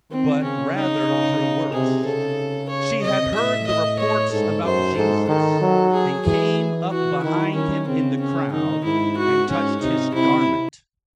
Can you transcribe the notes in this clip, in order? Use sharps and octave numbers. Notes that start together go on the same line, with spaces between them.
D#3 C4
C#3 C#4
D#4
C#3
C#3
C3 G#4
C#3 A4
C#5
C3 D#5
A2 E5
D#5
C#5
G#2 A4
F#2 C5
G#2 A4
D#3 A4
F#3
G#4
E3 G#4
E3 F#4
D#3 E4
D#3 C#4
C#3 C4
C#4
D#3 D#4
G#2 E4
F#4
G#2 C#4
C3 D#4
C3 E4